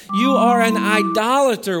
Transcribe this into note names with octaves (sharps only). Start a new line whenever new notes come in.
G3 D6
C6
A#3 D6
G3 C6
E4 C6
E4 D6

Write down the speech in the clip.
You are an idolater.